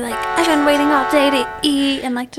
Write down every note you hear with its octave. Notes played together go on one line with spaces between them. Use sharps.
F#4 A4 C#5 E5 F#5 G5